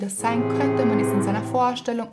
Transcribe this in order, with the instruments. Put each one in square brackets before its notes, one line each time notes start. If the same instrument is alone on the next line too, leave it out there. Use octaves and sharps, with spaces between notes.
[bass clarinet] A2 [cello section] C3 E3 [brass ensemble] G#4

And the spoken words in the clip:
das sein könnte. Man ist in seiner Vorstellung,